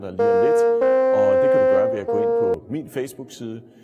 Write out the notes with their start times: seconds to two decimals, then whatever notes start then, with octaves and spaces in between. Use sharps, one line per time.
0.19 A#3
0.81 C4
2.08 A#3